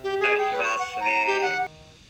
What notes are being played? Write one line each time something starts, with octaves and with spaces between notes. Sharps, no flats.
G4
G#4
G5
B4
C#6
F#5
A#5
G4
F#5